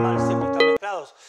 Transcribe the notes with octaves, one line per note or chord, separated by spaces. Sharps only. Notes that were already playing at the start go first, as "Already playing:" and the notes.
Already playing: A#2 A#4
C#4
C#4
A#4